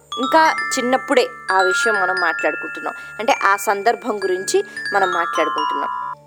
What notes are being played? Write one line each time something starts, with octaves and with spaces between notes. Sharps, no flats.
D6
E6
C7
A6
G#6
F6
F6
G#6
A6
A6
E7
D7
G#6
A6
G#6
F6
E6
D6
C6
B5